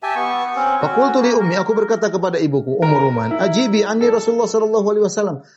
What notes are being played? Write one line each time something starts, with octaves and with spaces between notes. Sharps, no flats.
G4 E5 G#5 A5
B3 C#6
C4 C#4
C#4 F#4
A#3
A#4
A#4
E4
A4